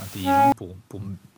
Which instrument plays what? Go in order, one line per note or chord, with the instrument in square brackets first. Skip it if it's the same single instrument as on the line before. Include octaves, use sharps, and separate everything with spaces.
[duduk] C#4